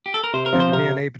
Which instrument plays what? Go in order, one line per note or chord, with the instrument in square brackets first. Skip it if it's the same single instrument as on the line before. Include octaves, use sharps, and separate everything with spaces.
[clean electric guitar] G4
A4
A#4
[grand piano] C3 [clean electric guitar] C5
[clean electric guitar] A#4
[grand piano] F3 C4
[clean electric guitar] C5
[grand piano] C3 [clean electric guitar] A#4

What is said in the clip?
and being able